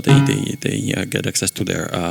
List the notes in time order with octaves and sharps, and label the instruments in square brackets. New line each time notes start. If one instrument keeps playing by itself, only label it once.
[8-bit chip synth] C#3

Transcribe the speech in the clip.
they they they uh, get access to their